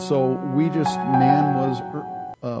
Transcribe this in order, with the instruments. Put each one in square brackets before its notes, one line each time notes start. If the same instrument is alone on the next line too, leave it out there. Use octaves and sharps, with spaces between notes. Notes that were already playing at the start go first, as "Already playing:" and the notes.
Already playing: [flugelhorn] F#3
[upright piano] G#5
G5
F#5
G5
F#5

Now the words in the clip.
so we just, man was, uh,